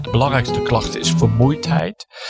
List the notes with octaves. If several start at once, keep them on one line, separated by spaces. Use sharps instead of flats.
B4
B2
G#4
D4
G3
E2
D3
A#4
E3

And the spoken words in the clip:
De belangrijkste klacht is vermoeidheid.